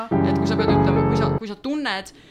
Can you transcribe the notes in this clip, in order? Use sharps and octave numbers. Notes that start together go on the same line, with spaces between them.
F#2 C#3 E3 G3 G4
A4
F#1 F#2 C#3 E3 A3 G#4
A4